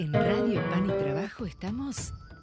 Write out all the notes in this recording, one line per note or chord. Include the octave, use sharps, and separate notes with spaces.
G#3 A#3
E3 F#3
G3